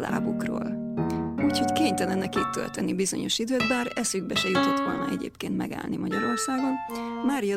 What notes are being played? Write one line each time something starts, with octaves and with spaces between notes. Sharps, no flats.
D#3 G3 A#3
E2 D#5
G2 C#3 C#7
F#5
C#6 E6 A6
E5
E5
C#4
A4 E6 A6 A#6
F5 A5
A#3 C6